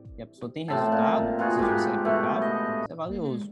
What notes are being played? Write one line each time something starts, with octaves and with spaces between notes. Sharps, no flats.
A2 C4 A5
A#2
B2 F4 F#4 G#4
G#2 G4
B2 A3
D#5